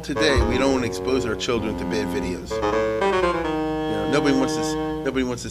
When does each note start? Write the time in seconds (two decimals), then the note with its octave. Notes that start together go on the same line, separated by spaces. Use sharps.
0.16 A2
0.29 A#2
0.40 G#2
0.52 G2
0.64 F#2
1.58 F2
2.51 A2
2.62 G#2
2.72 A2
3.01 G3
3.12 F#3
3.23 F3
3.33 E3
3.44 D#3